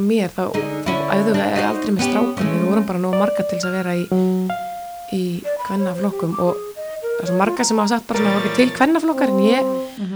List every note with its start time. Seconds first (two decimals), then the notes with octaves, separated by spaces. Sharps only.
0.54 D3 G#3 D#4
0.86 D3 C#4 E4
1.34 D4
1.56 D#4 F#4 C5
1.99 B3 C#4 G4
2.37 G#3 A3 C#4
3.13 D5
3.63 F6
4.12 F#3
4.50 F5
5.45 D5
5.58 B5
5.79 C#5
5.94 C5
6.10 G4
6.32 D6
6.46 G#4
6.76 D#5
7.03 A#4
7.25 C#5
7.45 F4
7.58 A#5
8.14 A#2 E3 F3 G3 A#4 C#5 A6
9.14 C4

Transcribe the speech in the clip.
mér þá, þá æfðum við aldrei með strákum, við vorum bara nógu margar til þess að vera í, í kvennaflokkum. Og það svo margar sem hafa sagt bara svona, það voru ekki til kvennaflokkar en ég,